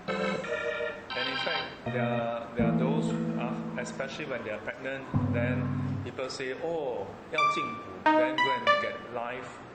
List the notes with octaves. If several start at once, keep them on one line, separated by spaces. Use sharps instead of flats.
F3 G3 A4 C5 F#5 E6
A#4 D5 D#5
G5 A#5 C6 E6 G6
B2 A#3 D#5
E3 A3 A#3
G2 C#3 B3 C4
D6
D#4
B5
D5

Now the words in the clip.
And in fact, there are, there are those, uh, especially when they are pregnant, then people say, oh, 要进补, then go and get live